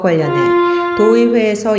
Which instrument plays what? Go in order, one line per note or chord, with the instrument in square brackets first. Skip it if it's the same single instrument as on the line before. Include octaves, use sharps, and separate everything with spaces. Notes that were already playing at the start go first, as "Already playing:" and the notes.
[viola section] F4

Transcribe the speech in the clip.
관련해 도의회에서